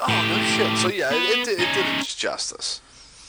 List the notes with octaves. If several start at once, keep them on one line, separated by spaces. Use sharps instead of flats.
A2 G4
B3 B4
C#4 D#4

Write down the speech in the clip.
oh, no shit. So yeah, it, it, it did it justice.